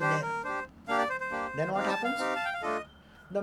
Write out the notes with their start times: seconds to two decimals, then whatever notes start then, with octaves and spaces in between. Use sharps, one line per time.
0.01 D4 G4 C5
0.22 A#4
0.44 D4 G4 C5
0.88 A#3 D4 G4 F5
0.99 D5
1.09 C5
1.21 C5
1.31 A#3 D4 G4
1.74 C4 D#4 G4 F5
1.89 A5
2.04 F5
2.18 C4 D#4 G4
2.36 A5
2.45 G5
2.53 F5
2.62 A3 D4 F4 A4 D#5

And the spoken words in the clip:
there. Then what happens? The